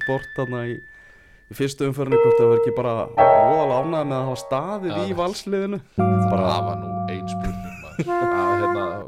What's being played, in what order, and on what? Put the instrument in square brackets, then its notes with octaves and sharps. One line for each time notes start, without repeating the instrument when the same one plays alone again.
[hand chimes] A6
A#4
[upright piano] A#4 C#5 D#5 E5 G5 A5
[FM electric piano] G#2 F#3 F5 D6
[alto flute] F4